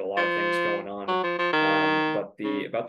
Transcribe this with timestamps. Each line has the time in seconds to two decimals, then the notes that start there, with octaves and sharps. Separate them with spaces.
0.17 F3
1.08 F#3
1.23 F3
1.38 F3
1.53 D#3
2.44 C#3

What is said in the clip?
a lot of things going on. Um, but the about